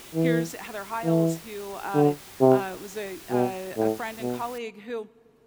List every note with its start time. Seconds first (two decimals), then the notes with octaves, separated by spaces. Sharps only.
0.15 E3
1.04 E3
1.95 D3
2.41 C3
3.31 B2
3.77 A2
4.22 B2